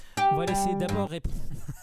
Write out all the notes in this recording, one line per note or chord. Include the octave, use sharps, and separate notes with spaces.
G4
G3
G2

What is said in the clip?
On va laisser d'abord répondre